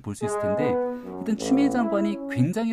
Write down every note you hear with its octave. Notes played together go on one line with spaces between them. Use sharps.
G#3
B3
F#2
A1
E4
C#4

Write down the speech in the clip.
볼수 있을 텐데 일단 추미애 장관이 굉장히